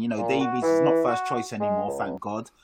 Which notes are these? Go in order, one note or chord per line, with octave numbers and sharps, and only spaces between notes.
A#2
F#4
E3
F#4
G#3
C#2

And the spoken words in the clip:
You know, Davies is not first choice anymore, thank God.